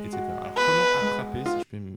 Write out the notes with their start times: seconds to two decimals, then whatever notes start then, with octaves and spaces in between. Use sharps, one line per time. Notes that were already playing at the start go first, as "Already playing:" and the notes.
Already playing: G#3
0.13 F#4
0.57 B3 B4
1.02 G#3
1.46 F4